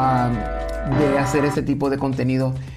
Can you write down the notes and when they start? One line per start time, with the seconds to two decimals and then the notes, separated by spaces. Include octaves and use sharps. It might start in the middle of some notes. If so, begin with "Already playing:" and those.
Already playing: D3 B3 E4
0.92 A2 G3 D4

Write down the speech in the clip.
de hacer ese tipo de contenido.